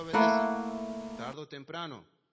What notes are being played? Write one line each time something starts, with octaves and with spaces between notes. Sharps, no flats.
A3 A#3 E4 F#5